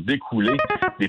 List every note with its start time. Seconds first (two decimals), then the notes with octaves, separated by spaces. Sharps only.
0.48 D#5
0.59 D#5
0.70 G#4
0.82 F#4